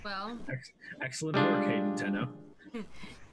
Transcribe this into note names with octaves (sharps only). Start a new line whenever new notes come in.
G3 G#3 D4 F4